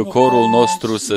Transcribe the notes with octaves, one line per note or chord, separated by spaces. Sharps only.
A5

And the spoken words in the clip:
corul nostru să